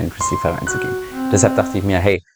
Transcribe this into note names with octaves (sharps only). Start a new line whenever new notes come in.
C6
F#4 F#6
C4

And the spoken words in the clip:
in Chrislify reinzugehen. Deshalb dachte ich mir, hey,